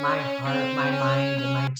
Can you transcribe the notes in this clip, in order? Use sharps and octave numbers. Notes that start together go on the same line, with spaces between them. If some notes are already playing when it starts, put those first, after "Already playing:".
Already playing: C#4
C4
C#4
C#4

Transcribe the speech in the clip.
my heart, my mind, and my